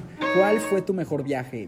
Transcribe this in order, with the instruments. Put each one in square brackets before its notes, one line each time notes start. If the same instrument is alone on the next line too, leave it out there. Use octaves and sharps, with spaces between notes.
[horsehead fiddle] D#4 C#5